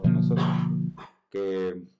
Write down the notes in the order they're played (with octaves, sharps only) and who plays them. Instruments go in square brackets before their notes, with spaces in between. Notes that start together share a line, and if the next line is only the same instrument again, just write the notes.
[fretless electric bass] B2 D3 F3 A#3